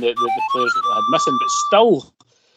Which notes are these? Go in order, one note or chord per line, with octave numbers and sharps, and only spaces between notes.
D6
G5
A5
C#6
D6
F6
E6
D6